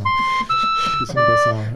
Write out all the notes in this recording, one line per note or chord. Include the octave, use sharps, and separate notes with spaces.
C6
E6
D5